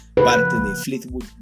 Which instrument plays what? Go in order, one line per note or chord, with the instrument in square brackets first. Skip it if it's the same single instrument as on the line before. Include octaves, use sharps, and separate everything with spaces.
[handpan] C#3 B4
F3
A#3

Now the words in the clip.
parte de Fleetwood,